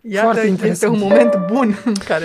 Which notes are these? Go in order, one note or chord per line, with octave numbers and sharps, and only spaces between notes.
D5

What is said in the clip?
Iată, Foarte este interesant. un moment bun în care...